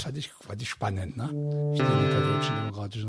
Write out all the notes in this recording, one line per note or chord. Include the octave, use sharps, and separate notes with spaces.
D3
C3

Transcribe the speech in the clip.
fand ich, fand ich spannend, ne? Ich diene der Deutschen Demokratischen